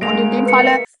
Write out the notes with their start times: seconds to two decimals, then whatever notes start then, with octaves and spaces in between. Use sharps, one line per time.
0.01 D2 G#3 A#3 A#6 D7 F7
0.46 B4 C#7
0.65 E5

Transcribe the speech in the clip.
Und in dem Falle